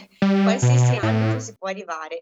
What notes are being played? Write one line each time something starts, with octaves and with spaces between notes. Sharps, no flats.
G3
B2
A2